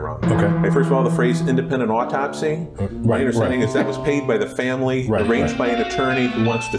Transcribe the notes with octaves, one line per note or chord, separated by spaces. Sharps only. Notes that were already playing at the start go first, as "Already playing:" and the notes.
E3 F3
D2
A#2
C3
A#3
C4
F5
F#4
F5
B3
A3
A5